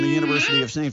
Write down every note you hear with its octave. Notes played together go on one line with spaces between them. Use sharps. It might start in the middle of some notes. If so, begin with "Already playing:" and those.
Already playing: E4
C#4
D#4
A#4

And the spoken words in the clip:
the University of St.